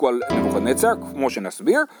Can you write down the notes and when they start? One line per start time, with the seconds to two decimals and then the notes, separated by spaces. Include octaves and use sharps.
0.22 F5
0.30 F2 D3 G3 C4 E4 E5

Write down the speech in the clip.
הוא על נבוכדנצר, כמו שנסביר,